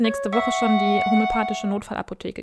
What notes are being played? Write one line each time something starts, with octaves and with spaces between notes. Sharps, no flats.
C#5
E5 F#5 C#6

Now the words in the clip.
nächste Woche schon die homöopathische Notfallapotheke